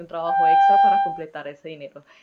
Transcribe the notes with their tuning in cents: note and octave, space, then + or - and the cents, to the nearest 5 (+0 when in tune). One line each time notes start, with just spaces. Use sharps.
G5 +15